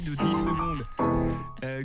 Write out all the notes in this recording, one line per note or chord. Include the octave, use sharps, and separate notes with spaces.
G1 G2 E3 G3 D#6
C6
C#6
D6
F2 C3 E3 G#3 B3 C#6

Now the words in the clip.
de 10 secondes. Euh,